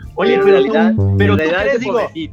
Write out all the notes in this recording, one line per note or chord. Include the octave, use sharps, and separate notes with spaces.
G4
A3
G2